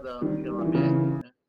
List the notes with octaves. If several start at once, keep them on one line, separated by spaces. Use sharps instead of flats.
D#3 G3
G3
E3
D#3
C#3 E3